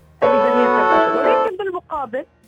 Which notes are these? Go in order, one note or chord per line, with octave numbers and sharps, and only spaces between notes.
A4 B4 C#5
B3
F#4
A4
E4
E4
A4 C5 D5